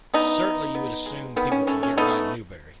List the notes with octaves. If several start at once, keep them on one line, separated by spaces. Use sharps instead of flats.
E3 B3 D#4
B3
B3
G#3
D#3 B3
C#4
A3 C#4
C#4
A3 B3 D#4